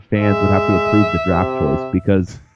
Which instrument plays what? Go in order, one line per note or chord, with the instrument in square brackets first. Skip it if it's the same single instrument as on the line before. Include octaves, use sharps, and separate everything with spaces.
[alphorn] G#3 [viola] E5
[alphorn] C3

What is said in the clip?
fans would have to approve the draft choice because